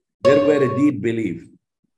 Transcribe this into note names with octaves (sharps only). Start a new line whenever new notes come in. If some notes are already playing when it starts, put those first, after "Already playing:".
C#5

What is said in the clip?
There were a deep belief